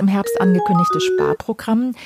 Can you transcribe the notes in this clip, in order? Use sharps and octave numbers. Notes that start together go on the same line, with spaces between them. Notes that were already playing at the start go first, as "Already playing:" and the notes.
A#4
G#4
G#5
D#6
F#4
F#4
A4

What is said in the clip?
im Herbst angekündigte Sparprogramm,